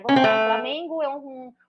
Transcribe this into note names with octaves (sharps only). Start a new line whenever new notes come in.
C#4
C4
A3